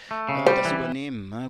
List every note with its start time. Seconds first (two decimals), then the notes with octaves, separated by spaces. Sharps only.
0.11 A3
0.29 C#3
0.46 G3 C5
0.65 E3